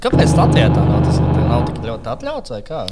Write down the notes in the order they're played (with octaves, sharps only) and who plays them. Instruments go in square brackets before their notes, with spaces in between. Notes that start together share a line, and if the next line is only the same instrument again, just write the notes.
[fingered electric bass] E2 C3 D#3 F3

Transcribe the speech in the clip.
Kāpēc Latvijā tā nav? Tas tā nav tik ļoti atļauts vai kā?